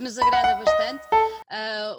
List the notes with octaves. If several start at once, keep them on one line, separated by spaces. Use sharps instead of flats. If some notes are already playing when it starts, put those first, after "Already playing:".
B5
F#5
F#5
D#5
A4